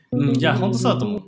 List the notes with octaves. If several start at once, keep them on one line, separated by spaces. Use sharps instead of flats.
B2 B3
A#3
F#3
G#3
F#3
F#3
G#3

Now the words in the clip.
うん、いや、本当そうだと思う。